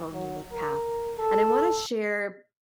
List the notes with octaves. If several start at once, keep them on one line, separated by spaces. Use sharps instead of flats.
F#3
A#4
A4